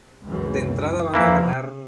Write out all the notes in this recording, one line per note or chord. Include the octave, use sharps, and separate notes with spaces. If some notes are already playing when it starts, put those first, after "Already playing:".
C#2 F#2 E3
E2 E3 F3 A#3 E4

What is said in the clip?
de entrada van a ganar